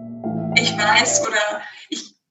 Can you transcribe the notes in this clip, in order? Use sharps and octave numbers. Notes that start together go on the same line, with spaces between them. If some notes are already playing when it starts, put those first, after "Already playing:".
Already playing: A#2 E5
A2 E3 F5
E5
F5
G5
E5
D5